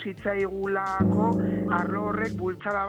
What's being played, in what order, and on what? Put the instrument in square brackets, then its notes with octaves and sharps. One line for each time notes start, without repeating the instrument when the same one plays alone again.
[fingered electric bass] G#2 F#3